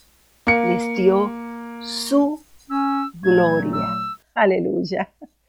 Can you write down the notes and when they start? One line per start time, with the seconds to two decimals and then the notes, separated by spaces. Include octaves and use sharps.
0.47 A#3 C#7
2.70 C#4 E6
3.24 A#2 F#3 A3 G#6
3.73 E6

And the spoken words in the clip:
Les dio su gloria. Aleluya.